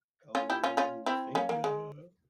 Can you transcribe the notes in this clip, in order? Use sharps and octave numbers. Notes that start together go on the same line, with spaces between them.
C#4 F4
E4 G4
C#4 F4
C#4 F4
C4 E4
A#3 C#4
A#3
G#3